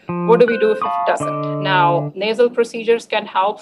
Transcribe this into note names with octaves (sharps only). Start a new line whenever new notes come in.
F3
C5 F#6
F5 A5 B5 C#6 D#6
D3 D#5 D6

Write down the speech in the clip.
What do we do if it doesn't? Now, nasal procedures can help.